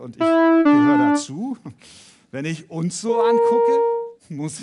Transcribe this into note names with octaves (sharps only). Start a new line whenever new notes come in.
E4
D4
A#4